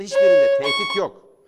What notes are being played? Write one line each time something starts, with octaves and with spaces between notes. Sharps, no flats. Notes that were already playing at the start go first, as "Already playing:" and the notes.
C#5
C#6